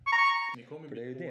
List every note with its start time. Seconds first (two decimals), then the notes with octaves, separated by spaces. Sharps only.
0.07 C#6
0.12 A#5
0.18 C#6